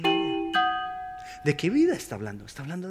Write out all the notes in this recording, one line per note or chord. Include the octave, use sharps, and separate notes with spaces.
E4 G4 G5 D#7 F#7
F#5 D#6 G6 G#6 F#7